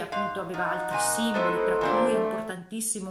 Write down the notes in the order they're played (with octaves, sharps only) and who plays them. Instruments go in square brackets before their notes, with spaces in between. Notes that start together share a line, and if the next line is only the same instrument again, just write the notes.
[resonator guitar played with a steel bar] G#2 F5
[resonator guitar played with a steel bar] F3 [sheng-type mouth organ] D#4 F#4
[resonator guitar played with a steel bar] C3 A#3 G#5
[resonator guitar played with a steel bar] G#3 B3 E4 [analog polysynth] A4 C5
[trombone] A#2 [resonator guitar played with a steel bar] E3 C4 D4
[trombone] A3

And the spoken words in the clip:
appunto aveva altri simboli, tra cui importantissimo